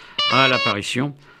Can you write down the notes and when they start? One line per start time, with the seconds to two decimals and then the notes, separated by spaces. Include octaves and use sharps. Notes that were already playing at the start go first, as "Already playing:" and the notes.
0.19 D5
0.31 C#5
0.53 C#5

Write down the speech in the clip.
à l'apparition